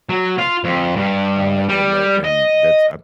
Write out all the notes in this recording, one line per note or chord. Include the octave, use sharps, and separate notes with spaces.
F#3
F4
F2
G2
G3
D#5